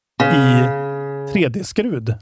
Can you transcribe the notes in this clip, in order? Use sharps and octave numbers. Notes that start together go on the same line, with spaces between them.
C#3